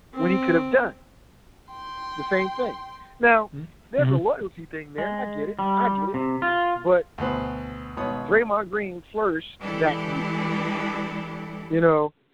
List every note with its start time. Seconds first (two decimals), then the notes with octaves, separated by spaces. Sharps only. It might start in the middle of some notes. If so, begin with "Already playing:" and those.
0.14 C4
1.72 G5 C6
4.98 G#3
5.59 G3
6.14 C3
6.42 F4
7.18 D2 B2 B4 C5
7.97 G#1 B2 B4 C#5 D#6
9.60 E3 G#3 D4 E4 G4 A4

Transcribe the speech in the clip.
when he could have done the same thing. Now, Mm-hmm. there's a loyalty thing there, and I get it. I get it. But Draymond Green flourished that year. You know,